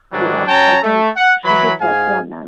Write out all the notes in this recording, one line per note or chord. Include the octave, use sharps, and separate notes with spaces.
G#2 D#3 E3 F#3 G3 D4
F#3 C#4 C#5 G5 A5 A#5
A3
F#5
E3 F#3 B5
G#2 G#4 F5 G#5